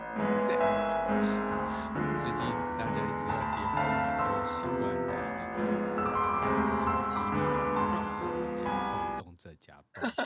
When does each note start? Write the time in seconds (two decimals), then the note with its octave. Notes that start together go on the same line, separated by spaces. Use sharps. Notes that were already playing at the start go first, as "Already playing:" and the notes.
Already playing: A1
0.16 G#2 E3 G#3 B3
0.61 G#1 E5 G#5
1.06 G#2 G#3 C4
1.50 D2
1.95 D3 F3 G#3
2.40 E2
2.85 D3 G#3
3.29 D2 A5
3.41 B5
3.53 A5
3.65 B5
3.73 D3 A3 C4 F5 A5
4.18 E2 C6 E6
4.63 C3 F3 B3
5.08 A1
5.52 G#2 F3 B3
5.97 E1 E6
6.06 D6
6.15 C6
6.23 B5 D6
6.42 D2 C3 G#3 C4
6.86 E1 C6 E6
7.16 B5 D6
7.32 D2 D3 G#3 B3
7.46 B5 D6
7.76 G#2 A5 C6
8.21 F3 B3
8.66 C2 G#5 B5